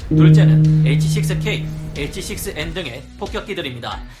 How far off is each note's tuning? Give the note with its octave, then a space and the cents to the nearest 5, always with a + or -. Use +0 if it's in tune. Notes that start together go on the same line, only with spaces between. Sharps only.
D#3 -5